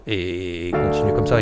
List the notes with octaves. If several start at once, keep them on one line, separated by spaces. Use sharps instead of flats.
C#7
D2 F#4 A4 F5 C#6 D7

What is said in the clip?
Et continuez comme ça.